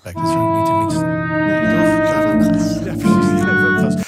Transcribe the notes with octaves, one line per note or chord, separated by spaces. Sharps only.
F#1 E2 B2 E4
F#1 E2 B2 D#4
A#1 A2 E3 A3
A#1 A2 E3 A3
A1 G2 D3 F#3 A3 F4
F#4
D3 F#3 A3